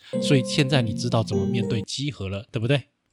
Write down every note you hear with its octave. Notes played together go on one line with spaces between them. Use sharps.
C3 G3 A#3 C5
C3 F3 A#3
C3 G3 A#3 G4
A#4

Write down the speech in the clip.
所以现在你知道怎么面对基和了，对不对？